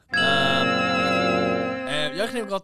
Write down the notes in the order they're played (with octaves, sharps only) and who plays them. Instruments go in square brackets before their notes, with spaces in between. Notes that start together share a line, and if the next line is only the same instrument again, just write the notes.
[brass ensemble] F#1 F#2 A#2 [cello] C4 [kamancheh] F5 E6 [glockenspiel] G#6 F#7